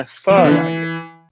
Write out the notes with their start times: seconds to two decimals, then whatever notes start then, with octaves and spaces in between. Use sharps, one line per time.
0.30 F3
0.37 B3
0.44 D3
0.51 E3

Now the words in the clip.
är för aggressiv